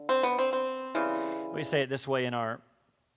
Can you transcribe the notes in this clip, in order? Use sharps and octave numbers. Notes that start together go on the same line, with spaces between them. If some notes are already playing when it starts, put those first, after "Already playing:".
Already playing: D3
C4
B3
C4
C4
C#3 E3 G3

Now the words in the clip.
We say it this way in our